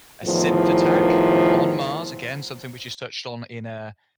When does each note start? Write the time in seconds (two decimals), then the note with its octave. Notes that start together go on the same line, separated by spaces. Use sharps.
0.25 E2 A2 D#3 F3